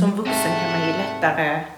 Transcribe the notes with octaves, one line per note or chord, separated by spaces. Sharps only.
G#2 C3 A3 C4 F#5